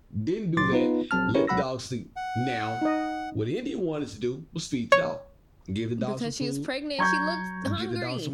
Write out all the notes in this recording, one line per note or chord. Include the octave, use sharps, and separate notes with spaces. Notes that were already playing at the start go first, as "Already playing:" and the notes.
C#2 A#2 F#3 C6 D6 A6
B3 D#4 F4 B4
A#1 F#3 C4 A5 F6
C#4 E4 G4 A#4 B4 C#5
C#2 F#3 F#5 B5 E6 A#6
F#5
D#4 D#5
C#5
F#3 A#5 C#6 G6 G#6